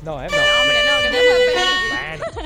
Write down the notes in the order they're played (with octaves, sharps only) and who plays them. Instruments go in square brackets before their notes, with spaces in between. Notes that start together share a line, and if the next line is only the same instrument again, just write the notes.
[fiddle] D5
B4
F#4